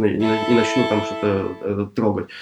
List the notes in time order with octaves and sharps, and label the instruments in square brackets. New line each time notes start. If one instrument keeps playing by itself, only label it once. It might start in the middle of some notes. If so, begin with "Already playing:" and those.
[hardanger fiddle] E4 A4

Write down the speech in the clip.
на- и на- и начну там что-то э, трогать.